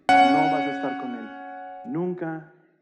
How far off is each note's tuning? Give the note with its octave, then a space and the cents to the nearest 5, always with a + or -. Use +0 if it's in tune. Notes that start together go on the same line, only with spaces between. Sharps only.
C#4 +0 F#5 +0